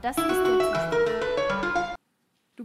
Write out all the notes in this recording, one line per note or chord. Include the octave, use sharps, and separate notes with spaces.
E4
F#4
F#4
E5
E3
A#4
A3
B4
C#5
G3
F4
F5